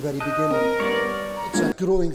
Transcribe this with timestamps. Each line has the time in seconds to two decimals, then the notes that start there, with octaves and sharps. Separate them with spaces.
0.20 D#5 A5 F#6 G6
0.51 C4 A#4
0.80 G2 B3 C#5 D5
1.37 A#5
1.54 G2 B2 G#3 A#3 D4 F4 G#6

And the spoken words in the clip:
very beginning. It's a growing